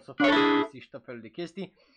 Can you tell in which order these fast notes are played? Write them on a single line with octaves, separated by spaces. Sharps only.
D4 C#5 A4 E4 G#4